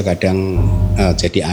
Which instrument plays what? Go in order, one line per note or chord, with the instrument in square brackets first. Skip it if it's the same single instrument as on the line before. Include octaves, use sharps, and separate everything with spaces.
[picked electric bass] G1 F2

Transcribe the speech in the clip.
kadang uh, jadi